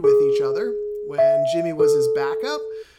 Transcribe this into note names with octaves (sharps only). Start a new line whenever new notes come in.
G#4
E5
A4